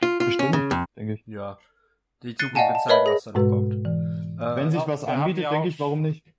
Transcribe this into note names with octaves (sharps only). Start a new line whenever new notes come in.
F4
F4
C#4
C#3
F2
F#6 A6 C7 C#7 D#7 G7
D5 D#5 F5 F#5 G#5 A5
A5
A#4 B4 C#5 D#5 E5 B5
G#4 A#6
G#2 B2 G#3 F#4 B4
E3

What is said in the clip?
bestimmt, denke ich. ja. Die Zukunft Mhm. wird zeigen, was da noch kommt. Äh, Wenn sich auch- was anbietet, denke auch- ich, warum nicht?